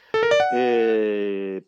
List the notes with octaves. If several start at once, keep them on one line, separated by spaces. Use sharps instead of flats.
A4
A#4
D5
F#5